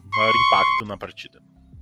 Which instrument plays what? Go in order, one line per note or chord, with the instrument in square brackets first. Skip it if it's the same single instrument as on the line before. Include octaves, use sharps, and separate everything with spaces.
[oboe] C6 [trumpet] C#6